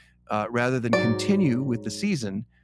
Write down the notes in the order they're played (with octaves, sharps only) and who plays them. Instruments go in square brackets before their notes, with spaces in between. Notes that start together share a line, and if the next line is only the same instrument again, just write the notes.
[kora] G#2 F#3 [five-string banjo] D5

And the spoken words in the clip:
Uh, rather than continue with the season,